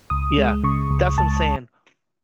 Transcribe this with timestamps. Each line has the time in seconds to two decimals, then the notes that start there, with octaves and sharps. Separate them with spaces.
0.10 C#2 D#6
0.38 G#3
0.64 C#3 C#6
0.91 C#2
1.18 C#2 A5